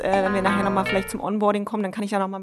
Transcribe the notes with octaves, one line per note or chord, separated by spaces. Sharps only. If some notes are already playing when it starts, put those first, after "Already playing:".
B3 D4 G5
A2 G#3 B3
F3 C#4
B1 B3 D#5
A4 A#4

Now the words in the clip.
Äh, wenn wir nachher nochmal vielleicht zum Onboarding kommen, dann kann ich ja nochmal ein